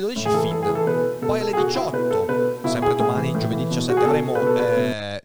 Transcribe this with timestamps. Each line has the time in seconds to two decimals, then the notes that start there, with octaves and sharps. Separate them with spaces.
0.16 A2
0.25 G#4
0.33 E3 A4
0.51 A2 A4
0.63 G#4
0.69 E3
0.75 A4
0.87 B2 B4
1.22 B2 A4
1.41 A4
1.53 G#4
1.57 B2 F#4
1.75 E4
1.92 B2 B4
2.11 A4
2.28 B2 B4
2.64 B2 E4
2.82 G#4
2.99 A2 G#4
3.17 E3
3.34 A2
3.52 E3
3.71 B2
3.89 F#4
3.97 G#4
4.05 B2 A4
4.35 B4
4.42 B2
4.47 A4
4.59 B4
4.77 B2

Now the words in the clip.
12 feed, poi alle 18, sempre domani giovedì 17 avremo eh,